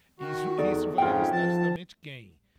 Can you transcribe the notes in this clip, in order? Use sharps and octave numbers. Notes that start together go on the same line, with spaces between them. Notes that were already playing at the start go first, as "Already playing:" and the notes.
D#3 F#4
E2 D#4 A4 D5
F2 G#2 C#3 F4 G5
F3 A5